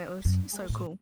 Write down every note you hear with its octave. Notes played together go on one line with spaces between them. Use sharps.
F#2
A2